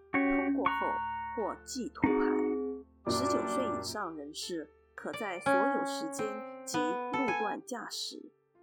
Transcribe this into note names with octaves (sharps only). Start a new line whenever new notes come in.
C#4 F#4 G4 C#5
A#5 C#6 F#6
C4 D#4 F#4 G#4
F#2 A#2 G3 D4 D5 D6
D5
C#4
C4
B3
A4
G#5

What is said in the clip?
通过后 获 G Two 牌。十九岁以上人士可在所有时间及路段驾驶。